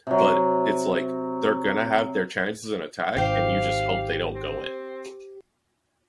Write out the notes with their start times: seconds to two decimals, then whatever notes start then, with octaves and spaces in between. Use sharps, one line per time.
0.07 C3 F#3
3.17 G#1 G4 C5 F5
4.35 C4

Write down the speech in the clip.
but it's like they're to have their chances in attack and you just hope they don't go in.